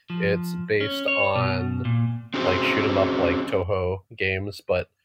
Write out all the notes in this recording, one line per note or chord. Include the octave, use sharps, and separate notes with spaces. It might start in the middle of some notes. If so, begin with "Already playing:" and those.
F3
C#4
C#5
B2
A#2
C4 C#4 F#4 G#4 C5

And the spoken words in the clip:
It's based on like shoot 'em up like Touhou games but